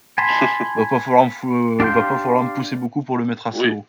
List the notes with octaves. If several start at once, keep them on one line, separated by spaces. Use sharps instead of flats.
G#5 A5 B5 C6
D4 G4 F5 C6 G6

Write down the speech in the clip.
va, pas falloir me fou- euh, va pas falloir me pousser beaucoup pour le mettre assez Oui, haut.